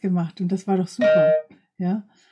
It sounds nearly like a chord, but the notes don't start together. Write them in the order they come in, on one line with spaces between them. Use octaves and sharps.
D#5 A#4 G5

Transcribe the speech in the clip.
gemacht und das war doch super, ja.